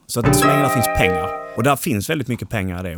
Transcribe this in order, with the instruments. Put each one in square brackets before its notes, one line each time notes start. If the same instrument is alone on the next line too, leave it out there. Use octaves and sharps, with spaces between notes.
[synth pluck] A#1 C#3 A4 [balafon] F3 D4 G4 [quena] G5
[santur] C5 D#5 E5 [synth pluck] E6 G#6
[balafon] A#4